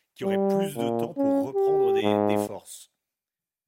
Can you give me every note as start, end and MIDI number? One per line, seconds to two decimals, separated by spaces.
0.23 0.66 55
0.76 1.03 46
1.17 1.42 61
1.55 1.99 67
2.03 2.44 44